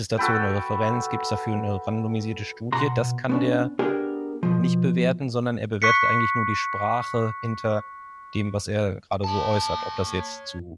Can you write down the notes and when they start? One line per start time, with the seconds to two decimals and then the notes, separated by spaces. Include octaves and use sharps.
0.17 F#4 A4 B4 G5
2.72 B2 F#5 A#5 C6
3.29 B3 C#4 D4
3.79 B3 D4 G4 G#4 A#4
4.43 B2 F3
5.82 C#6 F#6 B6 C#7
9.24 C#5 A5